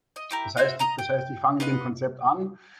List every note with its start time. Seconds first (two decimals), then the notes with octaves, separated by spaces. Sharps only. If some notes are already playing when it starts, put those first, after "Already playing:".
0.16 D#5
0.31 E4 G4 A#4
0.57 F4 F#4 C5 E5
0.79 D#5 A#5 D#6
0.98 G5
1.60 F4 B4 D#5 F#5